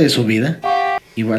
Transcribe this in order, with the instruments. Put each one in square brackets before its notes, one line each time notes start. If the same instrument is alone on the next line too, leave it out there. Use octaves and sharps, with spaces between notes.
[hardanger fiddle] G4 [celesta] F5 F#5 C#6